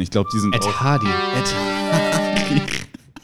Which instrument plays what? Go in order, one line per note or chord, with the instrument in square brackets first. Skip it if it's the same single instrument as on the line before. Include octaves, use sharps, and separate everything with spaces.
[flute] D6
[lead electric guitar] G3 [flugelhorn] F#4
[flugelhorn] D4
[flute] D#5